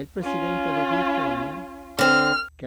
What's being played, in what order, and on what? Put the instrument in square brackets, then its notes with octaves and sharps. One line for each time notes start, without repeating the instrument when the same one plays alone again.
[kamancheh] C#4 F4
[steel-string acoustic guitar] D3 C4 C5 [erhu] F6